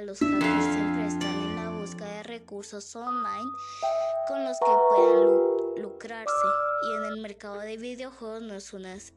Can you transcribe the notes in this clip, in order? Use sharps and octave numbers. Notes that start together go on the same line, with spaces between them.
D4 E5
F2 F5
D5
D#6
E5 G5
B4 E5 F#5 G#5 A#5 C#6
F4 G4 A#4 B4 G5
D5 D6 E6 F6